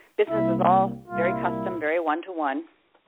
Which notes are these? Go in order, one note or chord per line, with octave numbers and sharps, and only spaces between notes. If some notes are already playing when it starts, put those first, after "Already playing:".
C2 C3 G3 A#3 E4 E5
C2 A#2 G3 A#3 E4 F4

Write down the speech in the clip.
business is all very custom, very one-to-one.